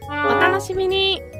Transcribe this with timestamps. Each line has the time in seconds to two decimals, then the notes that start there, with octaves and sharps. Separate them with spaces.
0.09 D4
0.23 C#3
0.38 F#4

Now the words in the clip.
お楽しみに。